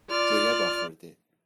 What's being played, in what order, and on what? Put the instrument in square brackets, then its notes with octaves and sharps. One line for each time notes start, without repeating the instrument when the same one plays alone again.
[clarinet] F4 [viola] D5 [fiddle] F6